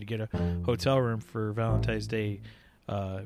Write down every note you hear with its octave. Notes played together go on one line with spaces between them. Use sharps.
F2
A1